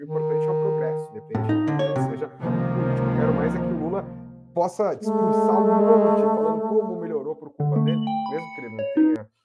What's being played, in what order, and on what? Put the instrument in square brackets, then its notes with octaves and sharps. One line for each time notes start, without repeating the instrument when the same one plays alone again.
[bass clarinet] D#3
[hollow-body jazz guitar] A2
D#4
D3
C#5
C3
[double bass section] C#2 C3 D#3 F3 A#3
[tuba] G#3 [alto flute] A3
[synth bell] D3
A3
F#7
G5
B5
C#7
C#5
D#4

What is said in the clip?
O importante é o progresso, independente de quem seja o político. Eu quero mais é que o Lula possa discursar um monte, falando como melhorou por culpa dele, mesmo que ele não tenha